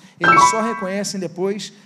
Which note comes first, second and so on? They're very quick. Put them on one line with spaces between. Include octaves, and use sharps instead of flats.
G6 E6 C#7 C#6 B5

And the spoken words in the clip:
eles só reconhecem depois